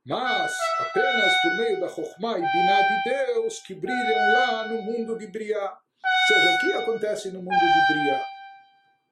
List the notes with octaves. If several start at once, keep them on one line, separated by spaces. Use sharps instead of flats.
F#5
E5
F#5
G5
F#5
F#5
G5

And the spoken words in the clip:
mas apenas por meio da Chokhmah e Binah de Deus que brilham lá no mundo de Briá. Ou seja, o que acontece no mundo de Briá?